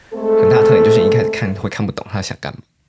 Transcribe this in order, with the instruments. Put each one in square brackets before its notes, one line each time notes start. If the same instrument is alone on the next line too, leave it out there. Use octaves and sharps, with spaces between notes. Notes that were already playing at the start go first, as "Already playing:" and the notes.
[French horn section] G#3 A3 C4 A4